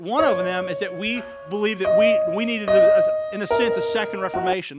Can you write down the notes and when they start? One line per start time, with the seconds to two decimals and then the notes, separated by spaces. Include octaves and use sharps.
0.19 C#5
1.85 D#5
2.68 D#5
3.51 A#4
4.34 F#4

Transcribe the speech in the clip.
One of them is that we believe that we, we needed, a, in a sense, a second Reformation.